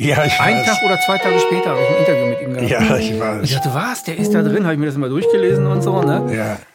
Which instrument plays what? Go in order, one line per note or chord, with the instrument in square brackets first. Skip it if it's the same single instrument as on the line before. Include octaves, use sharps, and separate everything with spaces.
[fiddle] F#5
F#4 A#4
B4 C#5
[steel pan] A3
G5
G#3
[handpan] A#4
C#3
F4
G#4
B3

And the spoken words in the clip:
Ja, ich Einen weiß. Tag oder zwei Tage später habe ich ein Interview mit ihm gehabt. Ja, ich weiß. ich dachte, was? Der ist da drin? Habe ich mir das mal durchgelesen und so, ne? Ja.